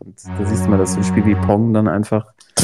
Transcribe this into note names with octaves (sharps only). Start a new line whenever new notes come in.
F#2 F#3
F#2 F#3